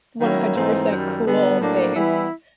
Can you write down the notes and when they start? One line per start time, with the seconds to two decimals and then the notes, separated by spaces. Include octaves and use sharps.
0.21 D#3 F#3 A#3 C#4 E4
0.56 G#2 E3 A3 C4 D#4
0.91 F#2 D#3 G3
1.25 D3 G3 B3
1.61 A2 F#3 A#3 D4
1.95 E3 G3 B3 E4